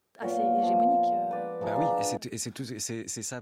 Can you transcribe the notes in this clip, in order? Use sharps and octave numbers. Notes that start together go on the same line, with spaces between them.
A#2 F#3 B3
F3
B4 D5
F3 G#3 D#4 E4
D4 E5